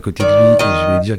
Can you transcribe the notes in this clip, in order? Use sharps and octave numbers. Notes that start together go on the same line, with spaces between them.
D#3 D5
D#3 D#5